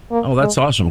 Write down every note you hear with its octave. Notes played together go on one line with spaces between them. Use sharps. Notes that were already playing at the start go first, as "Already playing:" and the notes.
A#3
G#3